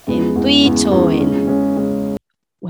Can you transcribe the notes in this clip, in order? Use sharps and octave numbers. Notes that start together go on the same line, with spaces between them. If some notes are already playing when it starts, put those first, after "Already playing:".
E2 C#3 G#3 B3
E2 C#3 G#3 B3
E2 C#3 G#3 B3
E2 C#3 G#3 B3
C#3 G#3 C#4
C#3 G#3 C#4
C#3 G#3 C#4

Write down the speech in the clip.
en Twitch o en, o